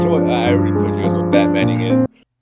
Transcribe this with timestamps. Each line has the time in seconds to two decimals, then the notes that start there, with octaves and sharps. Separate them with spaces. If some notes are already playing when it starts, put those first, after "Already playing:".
Already playing: G2 F3 G#3
0.17 D4
0.46 G2
0.75 G#3
1.04 F3
1.33 D4
1.62 A#2
1.90 C4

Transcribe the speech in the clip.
You know what? I already told you guys what Batmaning is: